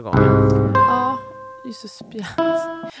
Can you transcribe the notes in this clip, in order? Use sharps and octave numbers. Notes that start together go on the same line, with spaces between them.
C2 G#2
C5
E4